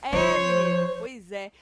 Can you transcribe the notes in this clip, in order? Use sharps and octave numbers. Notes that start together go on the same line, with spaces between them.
F3 C5 C#5